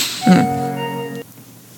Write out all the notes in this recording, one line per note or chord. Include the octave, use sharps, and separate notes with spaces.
C#3 F#3 A#3 F#5
A#5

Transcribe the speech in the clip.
Hm.